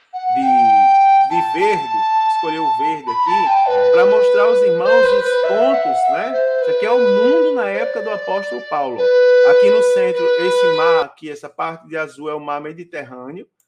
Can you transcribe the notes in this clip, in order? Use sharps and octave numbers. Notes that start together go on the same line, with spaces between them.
F#5
G5
A5
A5
B5
A5
G5
B4
C5
B4
B4
E5
F#5
E5
C5
B4
C5
D5
B4
B4